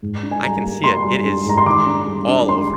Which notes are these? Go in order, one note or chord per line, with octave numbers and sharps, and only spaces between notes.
G#2
D4
G#5
G3 A#5
A#3
A#3 C6
G3
D4
G#2 A#5
C6
D#3 D6
D4
G3
D4
D4 C6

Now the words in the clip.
I can see it. It is all over